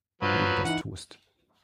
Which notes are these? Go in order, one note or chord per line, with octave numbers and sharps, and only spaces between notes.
G2 F3 F#3 B4
E3 D#4 F#5